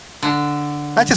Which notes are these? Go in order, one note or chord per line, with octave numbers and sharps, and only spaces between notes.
D3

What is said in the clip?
Знаете,